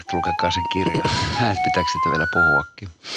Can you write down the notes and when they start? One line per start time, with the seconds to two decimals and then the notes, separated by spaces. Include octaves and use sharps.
0.08 G5
0.24 G#5
0.38 A5
0.53 A#5
1.15 B5
1.35 G#5
1.55 F#5
1.75 B5
1.96 C6
2.16 F#6
2.35 F6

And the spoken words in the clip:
että lukekaa sen kirjan. että pitääkö sitä vielä puhuakin.